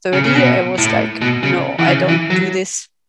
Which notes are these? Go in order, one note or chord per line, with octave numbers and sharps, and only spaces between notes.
C#3
C#3
B2
A2
B2
C#3
E3
C#3
E3
F#3